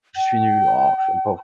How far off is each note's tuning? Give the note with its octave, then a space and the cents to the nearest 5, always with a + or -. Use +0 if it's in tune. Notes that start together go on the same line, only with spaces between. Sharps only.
G5 -40